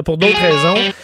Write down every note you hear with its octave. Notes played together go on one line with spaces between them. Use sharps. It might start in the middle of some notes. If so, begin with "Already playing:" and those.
F#3
G#4
C#5
G3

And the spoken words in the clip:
pour d'autres raisons